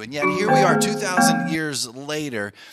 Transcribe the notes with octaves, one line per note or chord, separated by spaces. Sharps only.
F#3 D4 F#4
D#3 B3 C5
A3 B3 C4 G#4
F3 A3 B3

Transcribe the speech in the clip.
And yet here we are 2,000 years later,